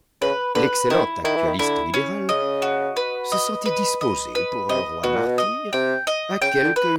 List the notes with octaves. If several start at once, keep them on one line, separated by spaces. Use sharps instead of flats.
C#3 B4
D3 B4
D#3 E4
D#3 E4
E3
D#3
D3 E4
C#4
C#3 D#5
F#4
B4
D#5
B4
D#5
B4
C3 D#5
B2 F#4
A#2
B2
D#5
C3 G5
D#5
C#3 G5
D3
B4